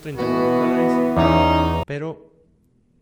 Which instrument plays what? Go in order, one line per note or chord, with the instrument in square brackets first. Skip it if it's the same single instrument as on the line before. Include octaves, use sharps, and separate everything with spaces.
[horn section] B2 F#4 [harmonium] E3 [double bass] B3
[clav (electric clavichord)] E2 [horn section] C#4 D#4